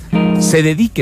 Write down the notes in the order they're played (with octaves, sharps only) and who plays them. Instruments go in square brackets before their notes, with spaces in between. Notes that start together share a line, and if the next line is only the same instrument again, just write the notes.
[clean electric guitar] F3 G#3 D#4 A#4 D#5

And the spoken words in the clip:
se dedique